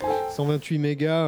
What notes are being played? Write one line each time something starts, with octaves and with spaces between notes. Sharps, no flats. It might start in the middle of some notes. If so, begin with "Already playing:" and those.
A4 C5 G5 G#5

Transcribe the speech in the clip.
128 mégas.